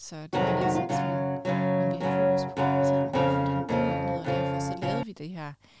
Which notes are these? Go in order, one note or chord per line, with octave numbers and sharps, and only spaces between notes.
F2 C3 D#3 F#3 F#4
G#4
F#4
F4
F#2 C#3 F#3 F4
F#2 C#3 F#3
F#2 C#3 F#3 C#4
F#2 C#3 F#3
F2 C#3 F3 C4
F2 C#3 F3 A#3
F2 C#3 F3
C#3 F3